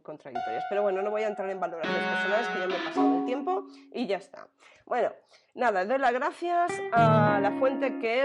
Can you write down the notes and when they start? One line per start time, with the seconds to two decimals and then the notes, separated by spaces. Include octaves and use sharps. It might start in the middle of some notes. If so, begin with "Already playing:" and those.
0.35 F5 F#5
1.85 F#3 G#3 F#4 C#5
2.71 E4 F4
2.96 C#4 F#4 G#4 F#5 B5 C#6
6.69 G4
6.96 A#2 D#3 G#3
7.26 C#4 D#4 F4